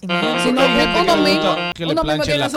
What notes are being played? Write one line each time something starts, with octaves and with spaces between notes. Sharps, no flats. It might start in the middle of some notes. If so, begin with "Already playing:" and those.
F3
D#3
F3
F3
D#3
F3